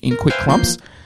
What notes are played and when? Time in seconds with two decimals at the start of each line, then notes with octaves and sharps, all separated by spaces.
0.11 A#4
0.30 B4 C5 E5 F5 G5 G#5
0.47 E3 F3 A#3 G6 C7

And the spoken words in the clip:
in quick clumps,